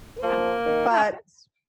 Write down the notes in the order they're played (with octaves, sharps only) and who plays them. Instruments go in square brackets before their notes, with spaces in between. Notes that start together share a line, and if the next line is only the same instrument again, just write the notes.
[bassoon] F3 [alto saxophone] A#3
[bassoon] D#3